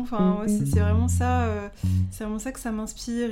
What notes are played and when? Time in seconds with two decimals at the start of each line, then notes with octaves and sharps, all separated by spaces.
0.19 F#3
0.47 G#3
0.60 C#3
0.73 F2
1.83 F#2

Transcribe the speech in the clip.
Enfin, c'est vraiment ça. euh, c'est vraiment ça que ça m'inspire.